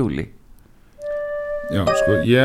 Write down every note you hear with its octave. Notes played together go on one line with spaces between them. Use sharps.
D5
G4 C#5 D#5 D#7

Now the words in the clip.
júli Já, sko, ég